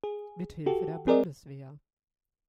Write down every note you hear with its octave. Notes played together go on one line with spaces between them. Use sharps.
G#4
F#4 G4 A4
C4 G#4 A#4 D5 D#5